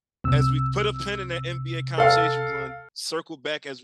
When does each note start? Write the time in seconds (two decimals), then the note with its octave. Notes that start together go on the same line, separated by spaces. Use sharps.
0.24 C2 C3 E6
1.98 A4 F5